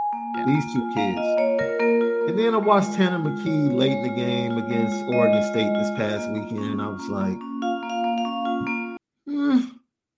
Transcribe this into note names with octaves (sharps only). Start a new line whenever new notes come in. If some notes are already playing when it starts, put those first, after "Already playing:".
Already playing: G#5
A#3
F4
A#3
F4
A#3 F5
F4 D#5
A#3 C#5
F4 A#4
A#3 A#4
F4
A#3
F4
G#3
F4
G#3
F4
G#3 C#5
F4
G#3
F4
G#3
F4
G#3
F4
G#3 D#5
F4
G#3
F4
F4
A#3
A#3
C#4
F4
A#3
A#3
C#4
F4 F5
A#3
F5
A#3
F5
C#4
F4
A#3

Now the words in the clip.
yeah. these two kids. And then I watched Tanner McKee late in the game against Oregon State this past weekend. and I was like, hmm,